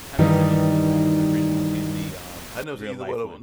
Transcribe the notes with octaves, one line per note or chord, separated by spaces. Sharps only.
G2 D#3 E3 G3 D#4